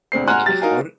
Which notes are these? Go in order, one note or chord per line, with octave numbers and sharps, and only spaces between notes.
E1 D2 C4 C7
F#5 G#5 A#5 C6 F6 F#6
F#3 G4 A6
D#4 F#4 A#4 F5 G#5